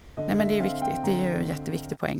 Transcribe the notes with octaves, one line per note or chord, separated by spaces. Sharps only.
D3 D#5
D3 E5
C4 F5
C4 G5
D3 A#5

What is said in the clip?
Nej, men det är viktigt. Det är ju en jätteviktig poäng.